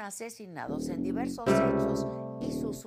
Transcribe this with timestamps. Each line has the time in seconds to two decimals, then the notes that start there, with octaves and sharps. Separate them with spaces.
0.67 D#1
0.96 F#1
1.46 C#2 C3 G3 A3
2.41 D#1